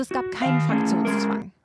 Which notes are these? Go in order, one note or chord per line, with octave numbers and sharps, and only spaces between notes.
F#4
D#3 F5
A3 C#4 G#4
G#3 C#4 A#4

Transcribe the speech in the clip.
es gab keinen Fraktionszwang.